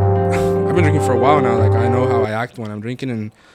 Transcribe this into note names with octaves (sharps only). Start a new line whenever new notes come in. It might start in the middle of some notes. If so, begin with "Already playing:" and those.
Already playing: G2 F3 G4
C4
G4
G3
G2
C4
G4
G3
G2
C4
G4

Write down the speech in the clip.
I've been drinking for a while now. Like, I know how I act when I'm drinking, and